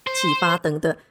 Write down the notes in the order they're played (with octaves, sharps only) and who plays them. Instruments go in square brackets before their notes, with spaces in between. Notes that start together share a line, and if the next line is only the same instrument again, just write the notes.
[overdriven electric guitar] C5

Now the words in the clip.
启发等等，